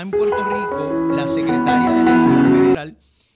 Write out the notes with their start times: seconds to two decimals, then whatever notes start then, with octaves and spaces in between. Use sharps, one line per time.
0.13 G#4
0.32 B4
0.52 B4
0.72 C#4
0.90 E3
1.10 C#4
1.29 E3
1.49 B3
1.68 B3
1.87 E4
2.06 B3
2.26 C#3
2.45 F#3